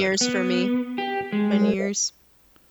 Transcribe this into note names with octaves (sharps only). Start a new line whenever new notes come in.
B3
G4
G#3